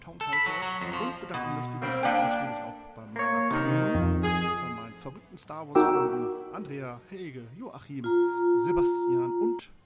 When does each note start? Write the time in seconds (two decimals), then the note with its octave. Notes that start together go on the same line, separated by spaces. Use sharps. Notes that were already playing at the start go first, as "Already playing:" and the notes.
0.21 A4
0.33 B5
0.46 F#3
0.62 F#3
0.82 F2
0.93 F3
1.34 B2
1.81 G3 A#3 C4
2.03 A#3 D4 G5
3.16 A#3 C#5
3.51 C3 D#3
3.95 F2
4.23 G#4
5.75 D#4 F#4 A#4 G5 D6 E6
8.04 F4 A#5